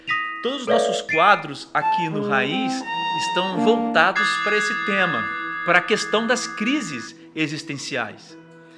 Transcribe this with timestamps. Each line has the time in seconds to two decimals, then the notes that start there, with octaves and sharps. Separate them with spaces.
0.08 D#6 A#6 B6 D#7 F7
0.67 A4 B4 C#5 D5 E5 F5
1.09 A6 C7 D7 D#7
1.81 A5
2.10 G#3
2.51 C4
2.83 A#5
3.54 A#3 D4
4.16 D6 D#6 F#6 G#6 A6 C7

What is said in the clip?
todos os nossos quadros aqui no Raiz estão voltados para esse tema, para a questão das crises existenciais.